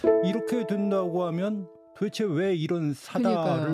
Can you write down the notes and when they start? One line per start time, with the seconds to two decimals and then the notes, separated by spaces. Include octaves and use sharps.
0.04 E4 A4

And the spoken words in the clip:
이렇게 된다고 하면 도대체 왜 이런 사다를 그러니까요.